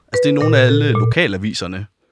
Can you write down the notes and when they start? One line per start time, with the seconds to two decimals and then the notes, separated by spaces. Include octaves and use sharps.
0.14 B4
0.41 A#2 A#4
0.69 A4
0.95 A#2